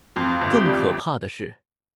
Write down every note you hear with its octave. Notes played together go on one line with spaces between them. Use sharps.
F2 F4
G1
G4
G3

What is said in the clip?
更可怕的是，